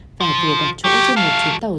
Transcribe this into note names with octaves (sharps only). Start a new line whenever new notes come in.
F3
F#3 G4
F#3 A4 F5